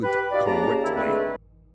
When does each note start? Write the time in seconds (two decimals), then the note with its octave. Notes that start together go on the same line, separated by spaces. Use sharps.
0.03 G4 B4
0.32 D#4 F4 F#4 D5
0.46 F2 C#3 A#3 G4 A5 A#5
0.84 D#3 E4
0.96 D3 G#3 A3 C4 B4